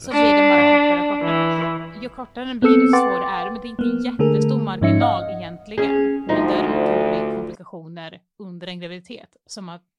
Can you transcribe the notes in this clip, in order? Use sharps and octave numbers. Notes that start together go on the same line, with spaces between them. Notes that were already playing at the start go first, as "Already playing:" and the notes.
D4
E3
B3 C4 A4 E6 C#7
B4 F#5 G5 C6 D6 A6
A#3 B3
D3 A3 G#4 A#4
G#2 F3 C#4 D#4 E5 C#7
D#5 F5 F#5
C#4 G#4
D2 F3 D#4